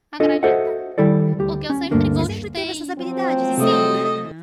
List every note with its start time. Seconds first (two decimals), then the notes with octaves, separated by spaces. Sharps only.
0.20 D4 F4 A4 D#5
0.43 F#4 A4 C5 D#5 E5 F#5
0.98 D#3 G3 E4 A4 D5
1.39 D2 G4
1.70 C#4
1.91 D2 G2 A3 A#3 D4
2.98 F3 F#3 C4
3.58 C3 A3 A4 D#5